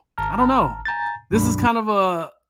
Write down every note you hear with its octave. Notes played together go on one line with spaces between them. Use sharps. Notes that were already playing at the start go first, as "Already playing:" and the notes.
G#1 A5 A#5 F6
G#5 A#5 G6 A6
C#2 G2 B2 F#3 D4 B5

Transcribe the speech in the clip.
I don't know. This is kind of a